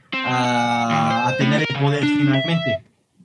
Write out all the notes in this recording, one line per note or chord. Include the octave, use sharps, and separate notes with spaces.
C4
F#5
D#2
C5
A2
A#4
C#3
D4
E5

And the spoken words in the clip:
a, a tener el poder finalmente.